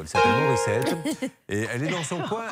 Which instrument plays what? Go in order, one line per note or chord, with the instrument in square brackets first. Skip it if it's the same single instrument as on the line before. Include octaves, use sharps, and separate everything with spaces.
[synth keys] A#4 C5 G#5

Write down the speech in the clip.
Elle s'appelle Morissette. Et elle est dans son coin.